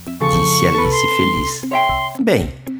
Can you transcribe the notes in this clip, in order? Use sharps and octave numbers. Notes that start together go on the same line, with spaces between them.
C#3 F3 A4 C#6
A4 B4
C6
C#5 E5 G5 C6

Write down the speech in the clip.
disse Alice feliz. Bem,